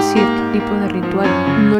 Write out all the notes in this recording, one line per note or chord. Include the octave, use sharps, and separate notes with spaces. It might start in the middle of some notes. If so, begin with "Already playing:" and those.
Already playing: G#2 G4
A#3
G#2
A#3
G#2
F3
F#2 C#4
C#3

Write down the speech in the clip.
cierto tipo de ritual no